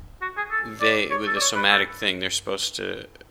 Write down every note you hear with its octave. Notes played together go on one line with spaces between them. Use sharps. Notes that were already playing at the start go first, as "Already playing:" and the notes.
F#4
G#4
A4
D5
C#5
A4
D5
C#5
B4
A4